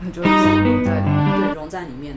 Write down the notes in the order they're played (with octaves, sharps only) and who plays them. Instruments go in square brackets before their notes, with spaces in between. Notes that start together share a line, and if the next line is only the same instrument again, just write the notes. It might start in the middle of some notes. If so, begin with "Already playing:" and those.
[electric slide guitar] G3 [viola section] D#4
[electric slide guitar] G2
B3
G2
[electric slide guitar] D3 [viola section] D4
[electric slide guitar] G3